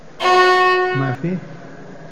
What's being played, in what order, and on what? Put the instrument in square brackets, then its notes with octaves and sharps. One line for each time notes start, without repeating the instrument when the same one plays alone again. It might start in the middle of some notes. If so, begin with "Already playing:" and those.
[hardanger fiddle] F#4